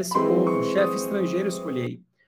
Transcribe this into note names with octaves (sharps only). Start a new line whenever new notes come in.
B5
E3 G#3 C4 C6
C#6
D#6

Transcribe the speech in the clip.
esse povo, chefe estrangeiro escolhei.